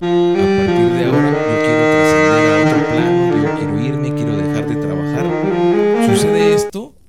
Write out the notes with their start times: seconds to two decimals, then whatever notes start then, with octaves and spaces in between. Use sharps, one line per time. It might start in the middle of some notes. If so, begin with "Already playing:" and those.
0.02 F3
0.35 G3
0.68 F3
0.90 F3
1.04 C3
1.12 D3
1.33 D#3
2.66 D#3
2.73 D3
2.81 D#3
2.99 F3
3.31 D3
3.45 D#3
3.58 D3
4.63 D3
5.18 F3
5.29 D#3
5.44 G3
5.51 F3
5.73 G#3
5.95 A#3
6.08 G3
6.17 G#3
6.39 G#3